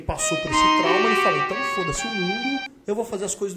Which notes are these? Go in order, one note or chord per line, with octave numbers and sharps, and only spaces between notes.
D#5
D#4 C6
F#4 G4
C#5
G5